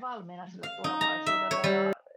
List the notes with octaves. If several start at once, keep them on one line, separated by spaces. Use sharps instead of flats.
F5
D#4
A#5
E5
C#5
G3